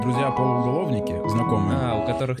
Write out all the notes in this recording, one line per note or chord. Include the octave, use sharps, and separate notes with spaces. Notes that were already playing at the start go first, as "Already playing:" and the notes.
Already playing: G#3 B3 F#5 B5
B3 G#5 C#6
C#6
G#3 F#5 B5
B3
G#3
B3
E3 B5
C#6
F#5 B5
E2
E2
C#4 E5 G#5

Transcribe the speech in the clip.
друзья полууголовники, знакомые. А, у которых